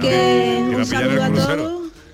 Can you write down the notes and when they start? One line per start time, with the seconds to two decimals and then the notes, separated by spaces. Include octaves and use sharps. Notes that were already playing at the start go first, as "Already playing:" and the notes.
Already playing: E2 B2
0.11 F#4
0.91 G#2 E3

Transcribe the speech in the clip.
que bien. Un saludo a todos